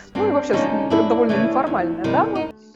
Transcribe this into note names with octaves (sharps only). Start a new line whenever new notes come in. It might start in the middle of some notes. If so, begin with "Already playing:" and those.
G2 C4 D4
D3 F3 G#3 C#4 D#4
F2 D4 E4
C#3 E3 A3
E2
C3 D#3 G3
D#4